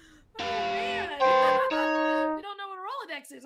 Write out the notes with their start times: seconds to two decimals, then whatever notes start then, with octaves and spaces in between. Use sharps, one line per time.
0.40 G4 F5
1.21 B4 C5 G5
1.71 D#4 C#5